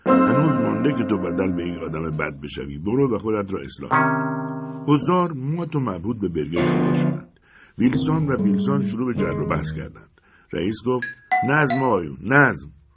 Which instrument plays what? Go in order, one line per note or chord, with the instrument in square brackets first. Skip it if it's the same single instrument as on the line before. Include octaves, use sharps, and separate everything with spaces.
[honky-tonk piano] B1 C4 C5 E6
[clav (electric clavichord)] C3 D#3 C#4
[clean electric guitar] D3 F3 B3 F4 C5 C#5
[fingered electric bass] A1 D2 C3 D#3
F1
A2 G3 G#3
G1 C#2 D3 G#3
D#2
[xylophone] G#6
F#5
F5